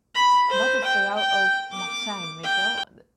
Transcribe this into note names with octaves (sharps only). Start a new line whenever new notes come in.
B5
C5
G5
G5
D6
G5